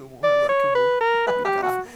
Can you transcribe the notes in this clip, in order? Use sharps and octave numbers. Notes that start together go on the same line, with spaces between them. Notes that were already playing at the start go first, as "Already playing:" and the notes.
D5
C#5
B4
A#4
B4
G4
F#4